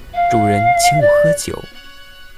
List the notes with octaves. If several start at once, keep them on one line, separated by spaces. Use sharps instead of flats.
F5
D5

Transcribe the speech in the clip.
主人请我喝酒。